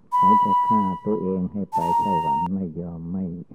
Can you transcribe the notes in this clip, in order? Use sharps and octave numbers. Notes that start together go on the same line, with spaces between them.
B5
A5
A#5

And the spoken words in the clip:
เขาจะฆ่าตัวเองให้ไปสวรรค์ไม่ยอมไม่